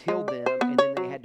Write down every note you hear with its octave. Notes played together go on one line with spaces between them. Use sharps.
G#3
D5
C5
B3
C#5
F#3